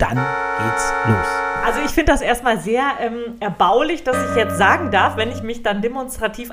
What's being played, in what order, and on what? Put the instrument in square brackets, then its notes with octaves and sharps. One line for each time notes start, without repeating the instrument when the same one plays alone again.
[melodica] C#4 A4 A#4 F#5
[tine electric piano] F#2 D5 D#5 D#6 G6 B6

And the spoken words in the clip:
dann geht's los. Also ich finde das erstmal sehr ähm, erbaulich, dass ich jetzt sagen darf, wenn ich mich dann demonstrativ